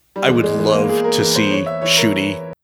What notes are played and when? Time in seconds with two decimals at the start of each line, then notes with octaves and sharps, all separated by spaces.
0.16 G3
0.28 E2 G#3
0.44 G#3
0.58 E3 G#3
0.74 A#3
0.89 E2 G#4
1.04 A#4
1.20 E3 A#4
1.35 C5
1.51 E3 C#5
1.66 E5
1.81 E3 C#5
1.97 A#4
2.12 E3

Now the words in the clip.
I would love to see Ncuti